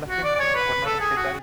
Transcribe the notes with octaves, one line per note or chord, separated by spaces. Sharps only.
F#4
D5
D5
C#5
B4
A4
G#4
F#4